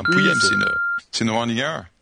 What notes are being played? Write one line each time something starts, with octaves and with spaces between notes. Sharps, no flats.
F6